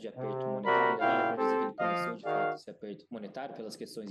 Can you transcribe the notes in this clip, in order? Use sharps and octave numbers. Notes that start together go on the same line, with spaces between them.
C3
C3 F#4 A#4 D5 B5
A#2 C#3 E4 F#4 F5 G5
C4 G4 A4
F3 D#5 F5
D#3 F#4 G#4 D5 F5